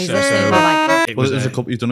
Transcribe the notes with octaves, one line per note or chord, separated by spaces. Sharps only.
C#4
F#3 D#4
C#4 E4